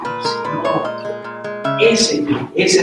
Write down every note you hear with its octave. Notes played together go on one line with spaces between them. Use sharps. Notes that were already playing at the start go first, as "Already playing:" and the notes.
A#2 B4
G#3 A#4
A#2 B4
G#3 C#5
A#2 D#5
G#3
A#2
G#3
C#3 E5
G#3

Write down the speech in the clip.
con el Señor. Ese es